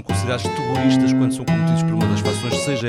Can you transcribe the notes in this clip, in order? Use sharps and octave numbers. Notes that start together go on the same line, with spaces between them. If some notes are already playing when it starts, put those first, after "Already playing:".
G2
A4
C3
E3
G#2
G#4
C#5